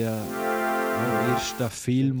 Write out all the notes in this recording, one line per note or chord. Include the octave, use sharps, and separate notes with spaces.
A3 C4 F4 G4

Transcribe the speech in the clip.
äh, ja, Mhm. ersten Filme,